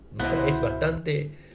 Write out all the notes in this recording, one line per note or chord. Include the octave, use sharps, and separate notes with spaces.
C#2 B2 B3 E4 C5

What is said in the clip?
Es bastante